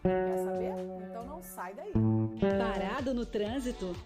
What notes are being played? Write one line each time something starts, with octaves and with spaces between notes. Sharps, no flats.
F#3
A2
G3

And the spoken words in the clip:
Quer saber? Então não sai daí. Parado no trânsito?